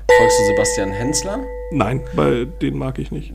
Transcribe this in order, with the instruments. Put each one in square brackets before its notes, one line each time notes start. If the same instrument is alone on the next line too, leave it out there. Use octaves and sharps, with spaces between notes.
[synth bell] B4 A5 A#6 B6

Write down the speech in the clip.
Folgst du Sebastian Hensler? Nein, weil den mag ich nicht.